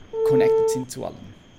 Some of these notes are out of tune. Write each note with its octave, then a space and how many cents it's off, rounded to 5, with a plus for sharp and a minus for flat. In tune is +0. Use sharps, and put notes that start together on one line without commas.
A4 +20